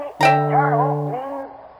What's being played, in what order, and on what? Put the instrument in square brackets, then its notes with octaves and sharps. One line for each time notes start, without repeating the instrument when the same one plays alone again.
[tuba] D3 [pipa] E5 G5 A#5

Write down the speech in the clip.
e- eternal means